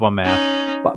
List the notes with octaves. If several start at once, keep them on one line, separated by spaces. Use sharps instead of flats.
C#4 D#4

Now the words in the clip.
vara med. Ba-